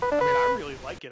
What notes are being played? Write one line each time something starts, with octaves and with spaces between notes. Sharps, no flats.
B4
D4
B4